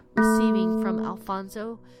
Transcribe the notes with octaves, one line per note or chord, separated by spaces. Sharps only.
A3